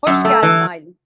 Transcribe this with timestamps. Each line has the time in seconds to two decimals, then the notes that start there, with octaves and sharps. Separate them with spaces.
0.07 F#2
0.25 A3
0.43 E3